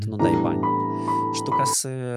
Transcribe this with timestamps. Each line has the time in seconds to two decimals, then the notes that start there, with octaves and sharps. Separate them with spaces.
0.19 A2 E3 G3 B3 D4 A#5
0.63 B5
1.08 B5
1.52 B5